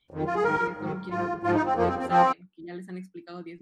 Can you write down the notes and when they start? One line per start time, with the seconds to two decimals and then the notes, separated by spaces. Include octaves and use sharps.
0.11 F2 D#3
0.26 F4
0.35 G#4
0.43 G#2 D#3 A#4
0.77 G#2 D#3
1.10 G#2 F3 F4
1.43 G#2 F3 F4
1.54 D#4
1.66 C4
1.76 F2 F3 A#3
1.88 C4
1.99 C4
2.10 F3 C4